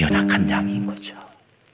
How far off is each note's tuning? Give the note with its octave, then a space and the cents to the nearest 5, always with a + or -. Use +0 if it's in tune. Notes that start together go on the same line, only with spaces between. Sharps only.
G3 +30 D4 +45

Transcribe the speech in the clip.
연약한 양인 거죠.